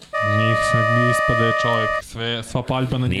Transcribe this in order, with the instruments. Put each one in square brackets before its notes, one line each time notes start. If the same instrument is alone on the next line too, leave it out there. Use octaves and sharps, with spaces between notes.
[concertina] D5 D#5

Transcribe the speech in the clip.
Mi se ispade čovjek, sve, sva paljba na njemu.